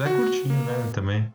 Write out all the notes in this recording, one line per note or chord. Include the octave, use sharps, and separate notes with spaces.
F#4
A#3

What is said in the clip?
É curtinho, né? Também.